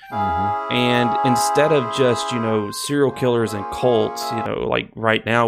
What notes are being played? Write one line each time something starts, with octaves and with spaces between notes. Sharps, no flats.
G5
C#4 E4 G#4 F5
C#5
C#5
C5
A#3 C#4 F4 G#4 C5
E5
C#5
C5
C#5
C#5
E5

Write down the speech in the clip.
Mm-hmm. And instead of just you know serial killers and cults, you know, like right now